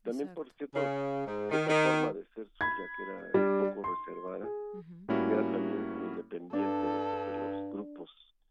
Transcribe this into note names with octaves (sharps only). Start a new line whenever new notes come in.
C#3
G#2
D#3
D#3
B5 G#6
G3 D4
C6
G#4
A2 G3 A#3 C#4 E4 F#4
G2 D4 A4